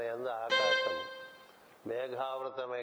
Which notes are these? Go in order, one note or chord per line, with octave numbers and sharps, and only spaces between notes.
C5